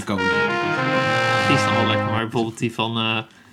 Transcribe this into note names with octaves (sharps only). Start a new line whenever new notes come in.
A#4
G#3
F4
D#3
C3 C4
D#3
C3
A#2
G#2